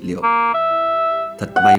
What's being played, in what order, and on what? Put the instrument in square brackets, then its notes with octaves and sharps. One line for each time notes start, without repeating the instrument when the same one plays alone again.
[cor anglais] A#3
E5
[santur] F#5